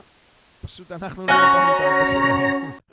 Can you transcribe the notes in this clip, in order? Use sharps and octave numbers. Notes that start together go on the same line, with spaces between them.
C#4 F#4 C#5 A#5